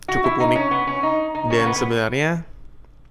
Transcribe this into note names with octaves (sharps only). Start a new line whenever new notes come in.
F#4
E4
D#4
C#4
B3
C#4
D#4
D#4
C#4
A#3
B3
B3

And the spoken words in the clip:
cukup unik dan sebenarnya